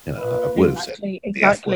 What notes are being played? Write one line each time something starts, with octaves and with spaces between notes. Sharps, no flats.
A#3 F4 B4
G2 B2 F4